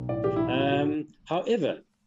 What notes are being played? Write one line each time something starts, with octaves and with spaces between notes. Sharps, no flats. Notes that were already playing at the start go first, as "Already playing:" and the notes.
Already playing: B1
A2 D5
E3 G4
E4
B1
E4
A2 F#4
F#4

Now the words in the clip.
Um, however,